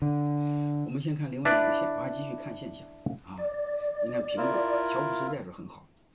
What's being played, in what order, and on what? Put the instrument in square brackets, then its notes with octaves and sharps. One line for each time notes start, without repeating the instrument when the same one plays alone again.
[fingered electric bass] D3
[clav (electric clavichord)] D4 E4 B4 D5
[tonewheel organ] D5
[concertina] E4 F4 A#4